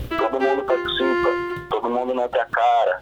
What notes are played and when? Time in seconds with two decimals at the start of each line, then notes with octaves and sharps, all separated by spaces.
0.11 E4
0.40 G4
0.69 F4
0.99 F4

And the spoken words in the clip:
todo mundo participa, todo mundo mete a cara.